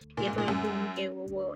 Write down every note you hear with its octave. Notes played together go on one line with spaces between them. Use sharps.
A#2
G#2
A#2
F#2